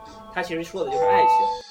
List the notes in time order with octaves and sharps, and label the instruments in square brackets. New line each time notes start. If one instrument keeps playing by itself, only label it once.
[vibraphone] G5
B4
A5